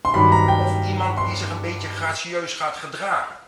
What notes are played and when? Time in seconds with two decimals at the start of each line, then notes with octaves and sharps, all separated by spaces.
0.05 C6
0.14 G2 D#3 F#3 B5
0.32 A#5
0.48 G5
1.17 C6